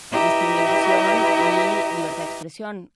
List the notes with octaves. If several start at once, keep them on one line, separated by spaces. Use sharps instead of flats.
E4 G4 B4 D#5 E5 A#5